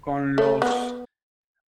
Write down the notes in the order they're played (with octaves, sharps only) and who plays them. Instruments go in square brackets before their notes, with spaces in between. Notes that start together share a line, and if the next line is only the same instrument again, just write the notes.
[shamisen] A3
B3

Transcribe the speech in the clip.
con los